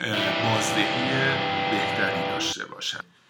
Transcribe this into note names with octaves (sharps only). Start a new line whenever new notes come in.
E3 G3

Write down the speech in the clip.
بازدهی بهتری داشته باشن.